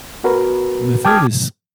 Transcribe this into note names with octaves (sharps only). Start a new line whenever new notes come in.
B3 F#4 A#4 B4
G5 A5 D6 D#6 F6 G#6